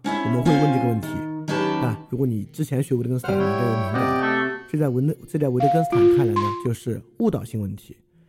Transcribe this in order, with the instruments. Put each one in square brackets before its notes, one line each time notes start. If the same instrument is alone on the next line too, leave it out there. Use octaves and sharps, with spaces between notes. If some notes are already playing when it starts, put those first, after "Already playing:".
[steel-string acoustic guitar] C4 C#4 E4 E5
C4 C#4 F4 C5 F5 G#5
D#3
D#3 F#3 C#4 G4 B4 A5
[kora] G3 F#5 [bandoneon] C5 F6
[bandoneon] E4 C#5 G5
[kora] C3 F#5 [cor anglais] G4 [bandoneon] D5 D#5
[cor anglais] A3
[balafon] F5
F4
C6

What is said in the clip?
我们会问这个问题。但如果你之前学维特根斯坦，你应该有敏感啊。这在维特这在维特根斯坦看来呢，就是误导性问题。